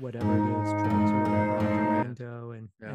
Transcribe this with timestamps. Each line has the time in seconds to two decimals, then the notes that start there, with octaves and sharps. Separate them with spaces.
0.20 G#2 D#4
0.55 D#4
0.84 A2
0.90 G#2 D#4
1.25 G#2 C5
1.60 A2 D#4